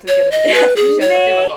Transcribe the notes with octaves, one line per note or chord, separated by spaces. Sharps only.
C#5
D#5
B4
G#4
C#5